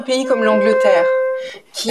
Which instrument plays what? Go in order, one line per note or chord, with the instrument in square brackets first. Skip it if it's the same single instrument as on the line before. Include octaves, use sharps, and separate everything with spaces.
[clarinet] C5